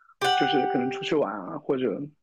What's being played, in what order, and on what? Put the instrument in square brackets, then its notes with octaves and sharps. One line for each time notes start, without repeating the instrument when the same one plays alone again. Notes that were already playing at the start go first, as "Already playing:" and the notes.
[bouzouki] G4 F#5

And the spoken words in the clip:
就是可能出去玩啊，或者